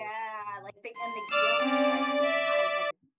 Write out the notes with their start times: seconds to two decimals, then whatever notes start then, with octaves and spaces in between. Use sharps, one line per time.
0.97 C6
1.31 D5 D6 E6 F6
1.62 C4 C#4
2.22 E5